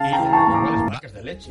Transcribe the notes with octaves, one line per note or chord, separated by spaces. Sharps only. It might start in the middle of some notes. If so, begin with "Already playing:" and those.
Already playing: C#3 F5 A5
G5 A#5
E3
A5 C#6
A#3
A#5 D6